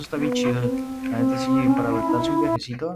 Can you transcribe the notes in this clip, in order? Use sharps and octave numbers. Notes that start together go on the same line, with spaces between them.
B3
C4
C4
C#4
E4
D#4
E4
E4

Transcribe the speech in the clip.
está bien chido. La neta, sí, para darse un viajecito,